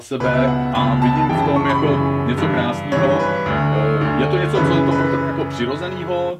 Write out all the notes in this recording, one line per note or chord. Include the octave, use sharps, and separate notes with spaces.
C#2 B2 B4
E5
F#5
C#2 B2 B5
A5
A5
F#2 C#3 E3 G5
A5
C#6
B5
F#2 C#3 E3
G2 E3
G2 E3 C#5
B4
D2 D3
D2 D3
F#2 C#3 E3 B4
B4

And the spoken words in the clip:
sebe a vidím v tom jako něco krásného. Eh, je to něco, co je to pro tebe jako přirozenýho,